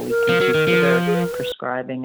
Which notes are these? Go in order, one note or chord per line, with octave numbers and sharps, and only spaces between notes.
A#4
F3
F#3
D#3
F3
G#4
B4
A#4
B4